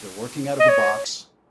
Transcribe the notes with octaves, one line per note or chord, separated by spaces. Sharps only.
D#5
C#5